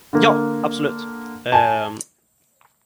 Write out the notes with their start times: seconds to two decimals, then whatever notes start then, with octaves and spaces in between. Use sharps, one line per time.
0.13 D3 A#3
1.52 G#5 A5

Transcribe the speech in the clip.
Ja, absolut. Ehm,